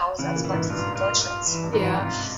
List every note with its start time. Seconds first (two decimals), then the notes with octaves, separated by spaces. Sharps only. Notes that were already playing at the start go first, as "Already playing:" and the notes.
0.19 C#3 E3
0.36 A#2
0.45 E3
0.53 G#2
0.70 G2 F4
0.96 F4
1.21 F4
1.47 E3
1.63 G2
1.73 G#2 E3
1.98 C3 F4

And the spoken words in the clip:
Hausarztpraxis in Deutschland zu. Ja.